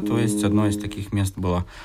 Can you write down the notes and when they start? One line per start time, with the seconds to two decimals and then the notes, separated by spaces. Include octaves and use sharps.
0.02 G#2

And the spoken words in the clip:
То есть одно из таких мест была